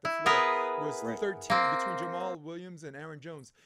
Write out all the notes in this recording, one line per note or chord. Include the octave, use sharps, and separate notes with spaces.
E4
B3 G#4 A#4 B4
A#3 C4